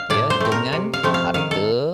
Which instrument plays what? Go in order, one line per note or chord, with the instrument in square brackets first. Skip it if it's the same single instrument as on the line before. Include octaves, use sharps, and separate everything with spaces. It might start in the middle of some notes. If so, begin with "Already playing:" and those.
Already playing: [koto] F5
A2 D5
C5
A3 C4
A#4
C3
F5
F3 A3 C4
F5
D#3 F5
A4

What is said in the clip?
ya dengan harta